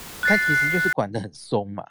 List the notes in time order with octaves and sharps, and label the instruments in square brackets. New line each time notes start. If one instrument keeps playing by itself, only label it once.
[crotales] F#6 A6 C7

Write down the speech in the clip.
他其实就是管得很松嘛。